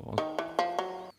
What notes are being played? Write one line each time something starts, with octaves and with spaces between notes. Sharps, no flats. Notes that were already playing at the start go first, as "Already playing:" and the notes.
D#3
E3
F3
F#3